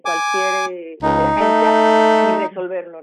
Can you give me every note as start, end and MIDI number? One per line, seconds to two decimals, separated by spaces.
0.05 0.66 80
0.05 0.66 86
1.03 1.31 37
1.03 2.46 63
1.40 2.40 57